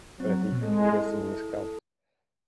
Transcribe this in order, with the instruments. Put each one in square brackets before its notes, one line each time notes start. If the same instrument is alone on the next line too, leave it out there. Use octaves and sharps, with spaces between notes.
[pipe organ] F#3 [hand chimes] C4
[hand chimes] C4
[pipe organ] G#3 [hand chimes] A4
[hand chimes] E4
A4
E4
A4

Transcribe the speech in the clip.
Oder die Hm. Kirche es zumindest glaubt.